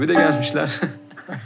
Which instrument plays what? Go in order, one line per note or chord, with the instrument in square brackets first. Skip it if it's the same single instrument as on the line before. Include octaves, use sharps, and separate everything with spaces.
[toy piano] D4 A#4 D5 G5